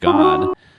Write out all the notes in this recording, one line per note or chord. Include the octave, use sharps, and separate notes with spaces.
F4
D4
D#4
F#4